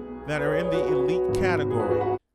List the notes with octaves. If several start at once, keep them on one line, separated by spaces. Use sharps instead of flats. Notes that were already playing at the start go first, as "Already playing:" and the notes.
Already playing: B1 B2 B3 G#4
B4
G#4 C#5
G#4 C#5
F#4 B4
F#4 B4
G#1 G#2 F#3 B3
G#4
F#4 B4
F#4 B4
F#5 B5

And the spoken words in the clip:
that are in the elite category